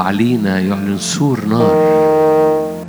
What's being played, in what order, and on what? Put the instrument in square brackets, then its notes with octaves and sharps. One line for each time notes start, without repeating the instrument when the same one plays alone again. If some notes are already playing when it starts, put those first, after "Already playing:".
[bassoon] D#3